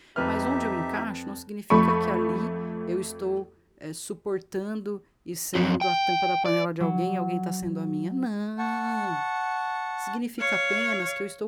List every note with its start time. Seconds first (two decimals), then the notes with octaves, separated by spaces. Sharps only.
0.16 F2 D#4 G4 B4 E5 F6
1.70 F2 A3 B5 C#6
5.55 F2 F#3
5.81 G5
6.45 D5
6.80 F#3
8.58 F#5 A5 C#6
10.40 C#5 F5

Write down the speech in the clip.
Mas onde eu encaixo não significa que ali eu estou é, suportando e sendo a tampa da panela de alguém alguém está sendo a minha. Não! significa apenas que eu estou